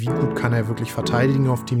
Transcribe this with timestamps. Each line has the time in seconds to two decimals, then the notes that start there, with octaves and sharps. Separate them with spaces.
0.06 E2 C#3 E3 A3 E4 A4
1.00 F#2 E3 A3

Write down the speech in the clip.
wie gut kann er wirklich verteidigen auf dem